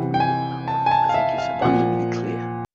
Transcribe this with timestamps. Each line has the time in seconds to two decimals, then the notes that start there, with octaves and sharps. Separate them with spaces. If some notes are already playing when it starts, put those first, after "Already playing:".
Already playing: C3 E3 F#5
0.14 G5
0.20 G#5
0.68 A5
0.86 G#5
0.91 A5
1.09 F5
1.14 E5
1.38 F5
1.62 A#2 F3 F#5